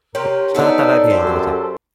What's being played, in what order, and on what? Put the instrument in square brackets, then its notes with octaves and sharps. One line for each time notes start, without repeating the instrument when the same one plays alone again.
[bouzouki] C3 G4 [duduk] A#4 [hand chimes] C#5
[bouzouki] B3 D4 [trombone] D#4 [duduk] A4
[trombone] F#2 [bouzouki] G4 C5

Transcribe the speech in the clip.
不，它大概便宜多少？